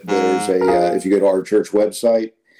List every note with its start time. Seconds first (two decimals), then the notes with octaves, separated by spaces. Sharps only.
0.08 G#2
0.61 A#4
0.68 F4 G#4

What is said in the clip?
There's a uh, if you go to our church website.